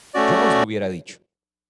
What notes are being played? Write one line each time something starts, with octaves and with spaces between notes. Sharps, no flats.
A3 C#4 F#4 D5